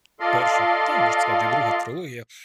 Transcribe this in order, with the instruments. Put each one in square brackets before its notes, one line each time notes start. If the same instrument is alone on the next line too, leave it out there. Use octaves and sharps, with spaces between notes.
[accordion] F4 A4 D5 D#5 F5 C6